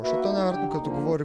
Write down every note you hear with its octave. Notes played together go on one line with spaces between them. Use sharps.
A#3 E4 F#4 B4 E5
A3 D#4
E4
D3 G4 G5
D#4
D3 F3 A#3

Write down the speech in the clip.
защото най-вероятно като говори